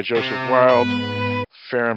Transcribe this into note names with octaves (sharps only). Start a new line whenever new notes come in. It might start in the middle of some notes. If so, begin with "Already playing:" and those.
C3
G#2 B3 B4 B5